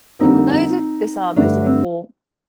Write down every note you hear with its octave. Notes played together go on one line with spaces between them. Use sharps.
F2 D3 G3 A#3 C4 D#4
C4 D#4
G2 D3 A3 D4
C4